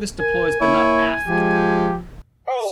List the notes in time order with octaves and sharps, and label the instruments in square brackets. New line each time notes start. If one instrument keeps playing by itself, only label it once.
[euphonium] A#4 [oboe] G#5
[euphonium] A#3 [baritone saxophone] E4 [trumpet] C#5
[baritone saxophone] F3 [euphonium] G#3 [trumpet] G4